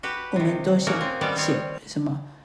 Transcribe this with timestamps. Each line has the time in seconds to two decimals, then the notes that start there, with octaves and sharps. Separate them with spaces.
0.03 F#4 G4 B4
0.36 C3 D#3
0.87 A#3 C#4 D#4 F#4 A#4
1.01 C4
1.21 D#3 G3 B3 C#4 D5
1.36 D#3 C4 C#5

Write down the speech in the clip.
我们都想写什么？